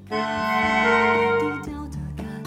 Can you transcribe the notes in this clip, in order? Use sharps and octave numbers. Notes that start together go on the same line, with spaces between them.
A3 F#5 C6
A#4